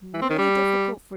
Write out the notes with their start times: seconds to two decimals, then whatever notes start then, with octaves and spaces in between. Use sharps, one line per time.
0.13 E3
0.22 C4
0.30 D#3
0.38 G3